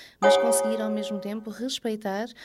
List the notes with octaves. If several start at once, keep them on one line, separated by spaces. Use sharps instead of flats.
F4 G4 C#5 F#5 G#5 D#6